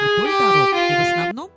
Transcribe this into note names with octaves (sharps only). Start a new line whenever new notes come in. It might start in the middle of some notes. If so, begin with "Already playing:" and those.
Already playing: G#4
G4
F4